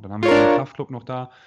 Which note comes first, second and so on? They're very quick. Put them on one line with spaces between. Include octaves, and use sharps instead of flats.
F4 C#5 A#4 D4